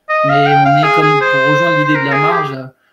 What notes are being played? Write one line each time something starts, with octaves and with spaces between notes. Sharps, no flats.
D#5
F5
G5
F5
G#4
G#4
C5
C5
A#4
G#4
G4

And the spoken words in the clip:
Mais on est comme, pour rejoindre l'idée de la marge,